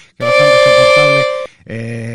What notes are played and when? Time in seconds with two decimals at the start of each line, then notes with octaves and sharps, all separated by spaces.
0.24 C5 D5